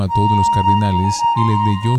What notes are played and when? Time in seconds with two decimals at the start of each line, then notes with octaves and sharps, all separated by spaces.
0.09 A#5
0.88 A#5
1.04 G#5
1.19 A#5
1.36 C6
1.51 A#5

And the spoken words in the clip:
a todos los cardenales y les leyó